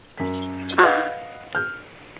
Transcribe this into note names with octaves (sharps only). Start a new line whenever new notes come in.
F#2 B6
B4 D#5 F5 F#5
F6 G6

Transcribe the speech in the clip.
Uh-huh.